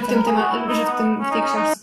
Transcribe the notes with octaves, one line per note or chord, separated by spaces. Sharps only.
B4
A#4
G#4
F#4
E4
D#4
B3
C#4
D#4
C#4
D#4